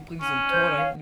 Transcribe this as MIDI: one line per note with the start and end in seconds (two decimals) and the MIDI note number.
0.21 0.86 61
0.50 0.68 72
0.50 0.68 91
0.76 0.88 73
0.76 0.88 77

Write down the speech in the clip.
übrigens den Tor da hinten,